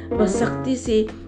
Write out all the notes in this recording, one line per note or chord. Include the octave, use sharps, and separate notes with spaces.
A#3
F#3
G3
A#3
C#3